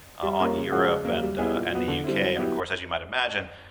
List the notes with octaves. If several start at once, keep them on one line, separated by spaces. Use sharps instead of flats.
G3
A#3 C#4 F4 A#4
C#3
F3 G#3 C#4 F#4
C#3
A#3
F#3
G3
B3 E4 G#4
A#2
F#3 B3
D3
G3 C4 E4
F#3
B3 E4 G4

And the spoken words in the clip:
uh, on Europe and and the UK, and of course, as you might imagine,